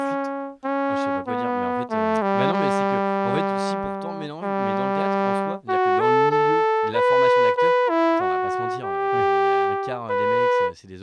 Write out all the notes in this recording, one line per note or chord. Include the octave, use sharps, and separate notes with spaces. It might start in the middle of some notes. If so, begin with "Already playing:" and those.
Already playing: C#4
C#4
B3
A3
G3
G3
G3
F#4
A4
A4
B4
B4
E4
F#4
G4
B4